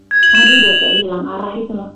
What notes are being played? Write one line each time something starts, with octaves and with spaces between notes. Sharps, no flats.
G#6
F#7
E7
F7